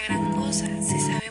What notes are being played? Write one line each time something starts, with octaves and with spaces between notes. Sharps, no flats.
G2 E3 G#3 A#5
G2 D3 F#3 A#5